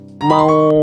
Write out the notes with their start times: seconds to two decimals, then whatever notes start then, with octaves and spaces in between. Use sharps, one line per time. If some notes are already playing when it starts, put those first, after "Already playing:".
0.21 A#5
0.30 B5
0.39 C6
0.48 C#6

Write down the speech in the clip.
mau